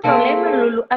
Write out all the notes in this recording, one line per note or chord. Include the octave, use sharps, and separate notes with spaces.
A3 A#3 C4 G#4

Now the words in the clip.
problema, Lulu. A